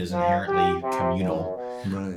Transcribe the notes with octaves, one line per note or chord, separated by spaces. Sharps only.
F3
G4
C3
F#2
B2